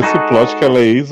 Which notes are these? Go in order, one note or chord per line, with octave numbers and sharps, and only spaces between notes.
G#3 D#4 F#4 A4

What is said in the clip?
esse plot que ela é ex